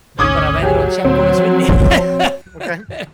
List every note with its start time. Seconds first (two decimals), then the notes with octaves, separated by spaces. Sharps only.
0.19 G#1 D2 C#4 D6 D#6 G#6
0.63 F#3 G4 G#4 C#5
1.05 D2 A#2 C4
1.38 F3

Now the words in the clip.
þú bara veðir á Chepkoech vinni ok,